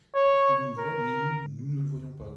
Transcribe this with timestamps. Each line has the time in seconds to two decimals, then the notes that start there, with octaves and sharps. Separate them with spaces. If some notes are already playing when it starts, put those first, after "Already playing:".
0.15 C#5
0.78 A#4